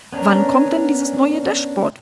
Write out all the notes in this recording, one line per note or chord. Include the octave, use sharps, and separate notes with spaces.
B3 C#4 D4 A#4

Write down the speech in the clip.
Wann kommt denn dieses neue Dashboard?